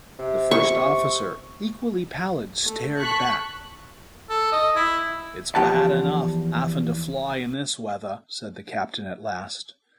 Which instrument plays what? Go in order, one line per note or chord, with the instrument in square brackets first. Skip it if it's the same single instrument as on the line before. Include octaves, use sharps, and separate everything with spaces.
[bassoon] C3
[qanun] C#6
[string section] A3
A5 C#6 F#6 B6
[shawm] A4
D#5
E4
[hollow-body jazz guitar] E2 F3 G4 F#5 A5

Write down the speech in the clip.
The first officer, equally pallid, stared back. It's bad enough having to fly in this weather, said the captain at last